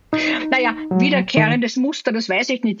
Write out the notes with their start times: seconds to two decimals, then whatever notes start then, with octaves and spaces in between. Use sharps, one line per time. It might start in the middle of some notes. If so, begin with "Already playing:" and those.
0.13 D#4
0.91 F#3
1.37 D#3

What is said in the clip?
Naja, wiederkehrendes Muster, das weiß ich nicht.